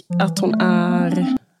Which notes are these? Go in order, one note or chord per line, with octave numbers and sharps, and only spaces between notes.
F3
E3
G3
A3
A#3
C4
D4
C4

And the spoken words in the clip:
att hon är